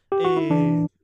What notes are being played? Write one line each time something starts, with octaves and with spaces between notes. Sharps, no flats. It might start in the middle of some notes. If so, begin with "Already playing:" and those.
G4
F#4
E4
E3 D4